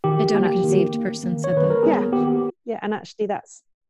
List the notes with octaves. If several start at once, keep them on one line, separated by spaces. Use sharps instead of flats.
D#3 G4
A#3
D#3
A#3
A#3
C#5
D#3 B4
A#4
B3 G#4
B3 G4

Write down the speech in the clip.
a donor conceived person said that yeah. yeah yeah and actually that's